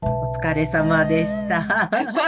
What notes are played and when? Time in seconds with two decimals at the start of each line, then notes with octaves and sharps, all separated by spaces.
0.02 B1 C#3 B4 E5 A5
0.76 G#3 D#5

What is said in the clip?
お疲れ様でした。